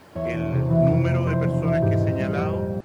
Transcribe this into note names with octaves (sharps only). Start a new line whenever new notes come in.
E2 C#5
E1
C3
E3
F2
A#3
E2 C5
E1
E3
G#2 G4
A#1
G3
F2 G4